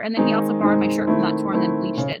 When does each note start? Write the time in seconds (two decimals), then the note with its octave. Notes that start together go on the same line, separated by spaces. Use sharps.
0.17 D#3 G#3 C4 D#4
0.61 D#3 G#3 C4 D#4
1.07 D#3 A3 C4 E4
1.52 D#3 A3 C4 E4
1.98 C#3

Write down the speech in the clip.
And then he also borrowed my shirt from that tour and then bleached it